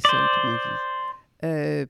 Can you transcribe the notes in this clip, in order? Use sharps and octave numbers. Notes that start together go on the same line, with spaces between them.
C5 D5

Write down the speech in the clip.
seule toute ma vie. Euh,